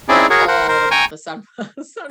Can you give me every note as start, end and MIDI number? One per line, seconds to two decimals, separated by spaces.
0.09 0.26 60
0.09 0.26 61
0.09 0.26 63
0.09 0.26 64
0.09 0.26 68
0.09 0.26 74
0.30 0.45 66
0.30 0.45 68
0.30 0.45 70
0.30 0.45 73
0.48 0.67 70
0.48 0.67 72
0.48 0.67 78
0.68 0.89 70
0.68 0.89 72
0.91 1.05 79
0.91 1.05 80
0.91 1.05 82
0.91 1.05 85